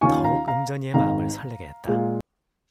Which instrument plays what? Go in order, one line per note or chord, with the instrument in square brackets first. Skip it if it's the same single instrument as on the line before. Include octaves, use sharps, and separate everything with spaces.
[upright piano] D#2 D#3 C#4 F4 G#5 C#6
F5 A#5
F5 A#5
G#1 G#2 D#3 F5 A#5
A#2 G#3 F4